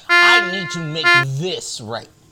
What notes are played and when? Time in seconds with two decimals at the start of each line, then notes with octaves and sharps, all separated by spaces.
0.09 F4
1.04 F4